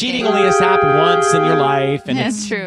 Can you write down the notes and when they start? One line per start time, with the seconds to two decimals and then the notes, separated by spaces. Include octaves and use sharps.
0.21 G4 G#4 F5 G5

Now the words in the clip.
cheating only has happened once in your life, and That's it's true.